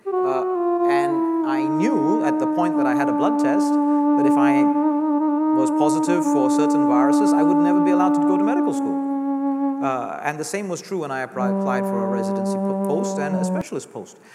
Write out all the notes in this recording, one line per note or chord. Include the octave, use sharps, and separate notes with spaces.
G4
F#4
F#4
F4
F4
E4
D#4
D4
D4
D#4
D4
D#4
D4
D#4
D4
D#4
D4
D#4
D4
D#4
D4
C#4
G3
F#3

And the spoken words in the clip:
Uh, and I knew at the point that I had a blood test that if I was positive for certain viruses, I would never be allowed to go to medical school. Uh, and the same was true when I applied for a residency post and a specialist post.